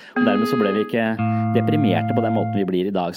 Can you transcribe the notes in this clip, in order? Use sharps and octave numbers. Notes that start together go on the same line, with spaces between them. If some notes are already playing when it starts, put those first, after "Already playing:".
B3 G#4
A2 F5